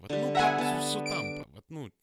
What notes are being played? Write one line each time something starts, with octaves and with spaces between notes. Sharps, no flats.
D3 G3
B3 E5 F#5 G#5 A#5
B3 A5
D7